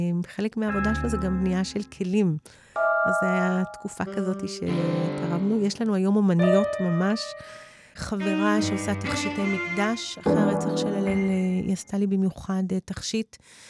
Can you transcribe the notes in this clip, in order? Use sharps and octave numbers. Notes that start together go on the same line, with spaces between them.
D2 C4 G#5 E6
D#5 E5 G#5 D6 F6
G3
D3 G3 C4
D5 D#5
D#4
G2
D4
F4
E3 G3 G#3 B3 C#4 D4
C7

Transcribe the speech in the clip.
חלק מהעבודה שלו זה גם בנייה של כלים. אז זו הייתה תקופה כזאת שתרמנו. יש לנו היום אומניות ממש. חברה שעושה תכשיטי מקדש, אחרי הרצח של הלל, אה, היא עשתה לי במיוחד אה, תכשיט